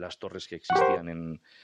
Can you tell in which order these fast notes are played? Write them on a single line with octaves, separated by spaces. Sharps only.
F#5 C#6 G4 A#4 C5